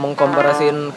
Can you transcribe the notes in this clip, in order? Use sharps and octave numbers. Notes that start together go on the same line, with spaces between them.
C#4
F3
E3
F4
D3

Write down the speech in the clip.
mengkomparasin